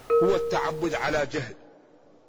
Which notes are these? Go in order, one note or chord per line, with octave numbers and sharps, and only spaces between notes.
A#4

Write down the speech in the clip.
هو التعبد على جهل.